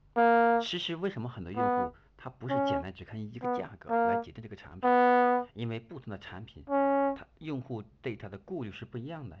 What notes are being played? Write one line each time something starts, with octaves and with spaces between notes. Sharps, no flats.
A#3
B3
C#4
B3
A#3
B3
C#4